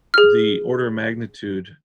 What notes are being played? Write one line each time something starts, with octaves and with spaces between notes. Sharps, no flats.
G#4 F6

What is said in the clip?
the order of magnitude